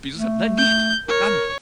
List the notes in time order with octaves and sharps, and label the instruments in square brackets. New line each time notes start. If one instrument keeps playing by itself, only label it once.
[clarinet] A3
[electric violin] G6
[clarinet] A#4 [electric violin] C#5